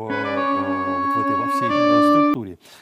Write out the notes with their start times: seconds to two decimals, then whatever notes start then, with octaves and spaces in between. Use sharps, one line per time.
0.09 C#4 B4
0.24 D5
0.36 C#5
0.63 C#5
1.61 C#5
1.69 D4 D5